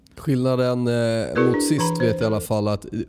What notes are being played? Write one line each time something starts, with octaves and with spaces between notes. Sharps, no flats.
E4 F#4 G#4 A#4 B4 D5
D4
E3 B4 A#5 B5
C5
A4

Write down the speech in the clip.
Skillnaden eh, mot sist vet jag i alla fall att